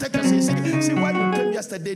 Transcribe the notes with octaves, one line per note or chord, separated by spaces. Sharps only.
C#4
F#3 C4
C#3 C#4
E4
C#3 D#4
F#3 F#4
F#4
F#3
G#4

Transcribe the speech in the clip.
Take your seat. See, see where you came yesterday.